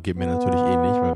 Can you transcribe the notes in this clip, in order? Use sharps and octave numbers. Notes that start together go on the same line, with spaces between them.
B3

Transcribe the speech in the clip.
geht mir natürlich ähnlich, weil